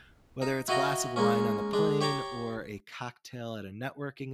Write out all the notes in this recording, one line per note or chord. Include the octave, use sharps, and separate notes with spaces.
D#4
E4 F#4 D#5 F5 G5 A#5
G#3 A#3 C#4
G#3 D4
G4 C#5 G5 A#5 D6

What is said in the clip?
Whether it's a glass of wine on the plane or a cocktail at a networking